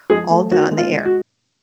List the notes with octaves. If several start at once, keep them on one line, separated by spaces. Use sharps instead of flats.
F3 G#3 G#4
A3
D#3 F#4
G#3
F4
G#3
F#4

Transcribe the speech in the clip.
all done on the air.